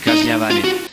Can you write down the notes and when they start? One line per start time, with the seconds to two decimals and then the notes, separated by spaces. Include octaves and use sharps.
0.08 D#4
0.50 F4
0.64 F#4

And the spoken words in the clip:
kažnjavani,